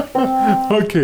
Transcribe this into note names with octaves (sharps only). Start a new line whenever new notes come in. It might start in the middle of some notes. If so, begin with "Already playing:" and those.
C4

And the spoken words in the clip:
okay.